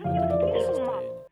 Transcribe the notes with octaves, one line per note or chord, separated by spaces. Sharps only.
F2 E3 F5
E5
D5
C5
A#4
C5